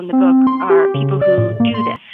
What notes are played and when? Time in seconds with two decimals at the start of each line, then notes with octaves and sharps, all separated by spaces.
0.13 C4
0.47 C6
0.69 G4
0.94 C#3
1.21 D5
1.38 A2
1.60 A#3
1.74 C6